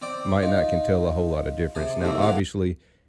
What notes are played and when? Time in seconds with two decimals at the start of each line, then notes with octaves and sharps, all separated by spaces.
0.02 C4 D5 G5
0.43 D#4 F4
1.75 C3 G#4 A5
2.01 D#2 A2 C3 A3 C4 E5
2.21 G#4 A#4 F5 F#5